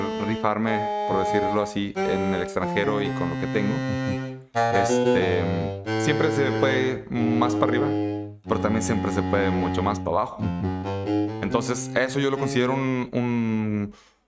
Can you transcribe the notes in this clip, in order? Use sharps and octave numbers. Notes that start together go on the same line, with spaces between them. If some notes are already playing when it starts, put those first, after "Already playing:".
Already playing: A3
G#3
G3
F3
C#3
C3
A#2
A#2
B2
B2
G2
A2
G#2
F#2
F2
F#2
G2
G#2
A2
C3
C#3
B2